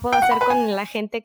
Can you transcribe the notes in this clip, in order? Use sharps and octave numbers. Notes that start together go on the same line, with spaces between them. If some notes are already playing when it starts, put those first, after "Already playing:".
G5
F#5
B5
B4
G#5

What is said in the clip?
puedo hacer con la gente